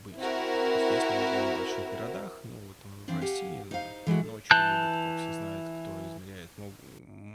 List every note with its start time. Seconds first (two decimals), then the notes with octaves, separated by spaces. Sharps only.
0.17 C4 E4 F#4 A#4
3.08 E3 F3 C4 D4
3.22 G4 F5 F#5 G#5
3.71 D#4 C5 F5
4.07 E3 G#3 A3 F#4
4.23 A4
4.51 E3 A5 F#6 G6